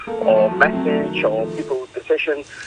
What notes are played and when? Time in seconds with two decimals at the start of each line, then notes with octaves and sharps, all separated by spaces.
0.07 A#3 A4
0.22 A3
0.29 F3
0.36 A3
0.51 F3 F#3
0.63 A3
0.73 F#3 C4
0.87 A3
0.95 D#3
1.01 F#3
1.17 D#3
1.38 F3 A3